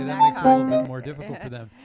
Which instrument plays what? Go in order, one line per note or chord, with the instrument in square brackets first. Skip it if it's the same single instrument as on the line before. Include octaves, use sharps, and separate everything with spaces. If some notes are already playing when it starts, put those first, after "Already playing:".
Already playing: [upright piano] C4
[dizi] A5
[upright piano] C4 [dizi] G5
[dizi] D#5